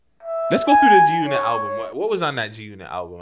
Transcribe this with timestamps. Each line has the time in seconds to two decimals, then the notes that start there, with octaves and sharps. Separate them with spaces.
0.23 E5
0.67 G#5
1.27 C#5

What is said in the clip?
Let's go through the G Unit album. What, what was on that G Unit album?